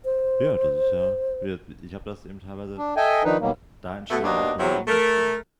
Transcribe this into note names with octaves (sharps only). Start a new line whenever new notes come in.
C5
D4
A4 D#5 E5 G5 G#5
D#3 F3 D4 D#4 B4
B2 D#3 F#3 G3 A#3
B2 A3
D#2 B2 A#3 D4 D#4
E2 C3 E3 F#3
A3 A#4